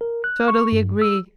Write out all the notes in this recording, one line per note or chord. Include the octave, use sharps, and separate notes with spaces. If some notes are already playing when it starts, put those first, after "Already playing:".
A#4
F#6
C#6
G2
E6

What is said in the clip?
Totally agree.